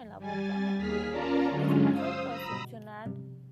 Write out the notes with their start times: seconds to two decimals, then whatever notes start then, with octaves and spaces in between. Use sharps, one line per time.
0.18 G3 G#5 A6
0.77 D#2 G#4 F6 B6
1.10 C#4 F4 A#4 D5 A5 A#5
1.49 D3 F#3 G#3 C#4 F4
1.93 C5 F5 D#6 E6
2.28 A#5 B5 D#6 E6